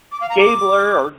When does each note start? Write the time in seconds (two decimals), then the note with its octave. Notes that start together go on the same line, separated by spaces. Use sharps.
0.12 D6
0.21 F5
0.30 A#5
0.39 D6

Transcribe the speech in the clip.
Gabler or